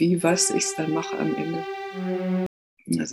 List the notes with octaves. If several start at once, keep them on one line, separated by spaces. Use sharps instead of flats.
G4
F#3